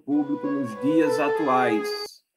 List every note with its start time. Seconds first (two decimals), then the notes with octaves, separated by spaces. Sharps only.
0.12 B4
0.44 C#5
0.75 B4
1.06 A4
1.37 G#4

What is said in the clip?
público nos dias atuais